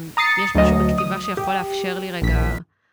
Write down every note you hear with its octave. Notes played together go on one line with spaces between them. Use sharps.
A#5 D#6 A6 C7 C#7
D2 F#3 D#5
D#6
G4
A#1 B6